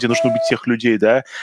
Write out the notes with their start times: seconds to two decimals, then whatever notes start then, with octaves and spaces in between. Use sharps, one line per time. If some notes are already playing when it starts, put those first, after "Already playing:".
0.11 E5